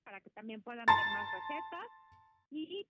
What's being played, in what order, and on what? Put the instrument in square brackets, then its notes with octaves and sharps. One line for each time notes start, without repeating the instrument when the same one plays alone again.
[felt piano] A5 A#5 C6 A6